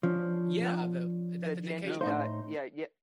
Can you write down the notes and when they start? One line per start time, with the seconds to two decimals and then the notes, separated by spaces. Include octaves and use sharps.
0.03 F3 C#4 D4
2.01 A2 D#4 C5